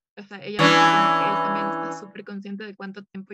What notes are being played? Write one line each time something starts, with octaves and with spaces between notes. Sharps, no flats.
E3 C#4 D4